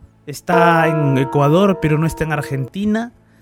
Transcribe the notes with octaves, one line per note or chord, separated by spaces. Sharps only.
E4 A#4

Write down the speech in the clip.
está en Ecuador pero no está en Argentina,